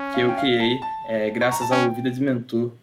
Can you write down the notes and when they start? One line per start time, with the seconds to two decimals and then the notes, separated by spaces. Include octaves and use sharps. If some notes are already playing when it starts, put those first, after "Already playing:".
Already playing: C#4
0.14 F5
0.29 G5
0.38 F5
0.60 A5
0.82 A5
1.41 C#6
1.52 A#5
1.61 A5
1.71 C#4 G5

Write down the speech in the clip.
que eu criei é, graças ao Vida de Mentor.